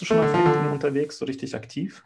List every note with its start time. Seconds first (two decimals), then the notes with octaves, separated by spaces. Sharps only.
0.10 A3
0.22 D3
0.34 F3
0.46 D3